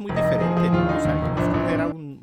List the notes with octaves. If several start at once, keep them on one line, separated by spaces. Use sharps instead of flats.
F1
D#5
F1
F3 G#4
F3 G#4
D#2 F4
D3 D#4
D#2
F1
A#1 D4
A#1 D4
C4
D4